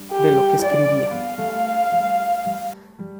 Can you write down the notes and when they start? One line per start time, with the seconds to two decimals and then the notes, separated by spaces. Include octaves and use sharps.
0.12 G4
0.62 D5
1.14 F5